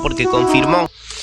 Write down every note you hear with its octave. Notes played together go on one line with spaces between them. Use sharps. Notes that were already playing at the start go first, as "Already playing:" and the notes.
Already playing: E4
F#4
E4
D#4
E4